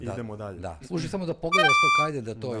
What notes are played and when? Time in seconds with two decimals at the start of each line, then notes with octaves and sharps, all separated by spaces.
1.52 D6
1.58 D#5
1.63 G5
1.68 D6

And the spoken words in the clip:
da. idemo da, dalje. Da, služi samo da pogledaš to kajde, da to da.